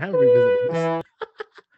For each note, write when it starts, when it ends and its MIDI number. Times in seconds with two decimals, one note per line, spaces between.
0.14 0.64 71
0.70 0.97 52